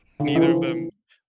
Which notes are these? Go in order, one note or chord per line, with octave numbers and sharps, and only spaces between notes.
D3
C#3
E3
F3